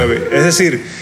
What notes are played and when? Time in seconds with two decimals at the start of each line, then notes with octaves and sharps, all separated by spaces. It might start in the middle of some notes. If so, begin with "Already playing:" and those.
0.09 G4
0.14 A#4
0.20 B4
0.25 A#4
0.30 F4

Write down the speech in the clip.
2019. Es decir,